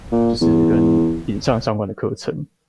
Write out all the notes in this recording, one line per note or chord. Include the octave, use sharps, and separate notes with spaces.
A#2
E2